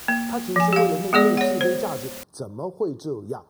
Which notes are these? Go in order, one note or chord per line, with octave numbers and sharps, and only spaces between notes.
A#3
F3 G#5
G4 F5
G#3 B3 G#4 D5
C#5 F#5
C5